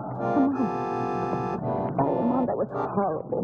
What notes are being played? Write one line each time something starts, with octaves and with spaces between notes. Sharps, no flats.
G#3 A#3 C4 F4 A#4 D5
B3 F4 G4 A4 G#5 A5
G2 A#2 G3 A3 B3 D4
E3 F#3 D4 F4
C4 D4 G4 G#4 A#4 D5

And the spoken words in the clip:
Lamont. Oh, Lamont, that was horrible.